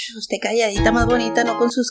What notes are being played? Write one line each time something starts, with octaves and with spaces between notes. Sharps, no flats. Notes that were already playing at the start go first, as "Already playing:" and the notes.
E3 G#5 A#5 C#6
G#4 A#4 C#5
G#4 C6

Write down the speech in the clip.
usted calladita más bonita, no con sus